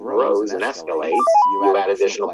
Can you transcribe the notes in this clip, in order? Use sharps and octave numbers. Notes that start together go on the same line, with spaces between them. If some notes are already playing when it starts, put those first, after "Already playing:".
G#5
D6
E5
G#5
B5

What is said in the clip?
grows and escalates, you add additional